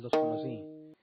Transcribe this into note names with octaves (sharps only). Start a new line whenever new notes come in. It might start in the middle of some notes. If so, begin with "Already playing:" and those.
D#3